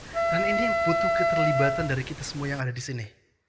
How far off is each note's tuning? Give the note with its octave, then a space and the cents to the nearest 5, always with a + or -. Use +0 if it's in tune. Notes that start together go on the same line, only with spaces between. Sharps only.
E5 +35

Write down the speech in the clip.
Dan ini butuh keterlibatan dari kita semua yang ada di sini.